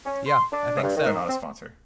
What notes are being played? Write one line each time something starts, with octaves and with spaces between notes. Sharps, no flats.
C#4
C6
D4
G2
D#3
C4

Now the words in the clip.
Yeah, I think But so. they're not a sponsor.